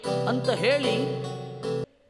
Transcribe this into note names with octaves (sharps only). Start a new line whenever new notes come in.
C3 E3 G3 B3 B4
C5
B4
C5
F2 C3 D#3 F#3 B4
F#4
C3 E3 A3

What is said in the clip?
ಅಂತ ಹೇಳಿ